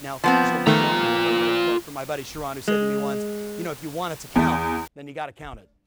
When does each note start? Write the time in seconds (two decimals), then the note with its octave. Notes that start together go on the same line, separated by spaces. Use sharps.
0.24 F3 B3 C4
0.67 D#3 A3 F4 A#5
2.68 G#3
4.36 E2